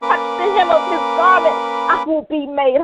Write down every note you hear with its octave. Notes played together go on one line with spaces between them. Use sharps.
A#3 C#4 A#4 B4 B5 D6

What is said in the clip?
touch the hem of his garment, I will be made